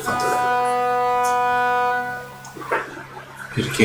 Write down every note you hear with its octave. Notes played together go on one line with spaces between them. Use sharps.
B3 B4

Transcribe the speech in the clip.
fatto lei. Perché